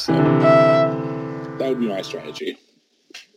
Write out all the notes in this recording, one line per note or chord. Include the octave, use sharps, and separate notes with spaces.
C3 E3
D3
C3 E3
E5